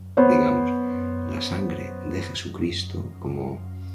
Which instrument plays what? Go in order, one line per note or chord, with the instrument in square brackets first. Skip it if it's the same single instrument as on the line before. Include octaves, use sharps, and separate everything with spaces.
[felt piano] B3 C5 C#5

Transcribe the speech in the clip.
digamos, la sangre de Jesucristo como